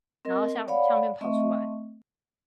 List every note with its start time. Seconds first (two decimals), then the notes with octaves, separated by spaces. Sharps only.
0.25 C4 A#4 D#5
0.68 C#5 D5 F5 F#5 B5
1.21 A3 C4 D#5 E5 C#6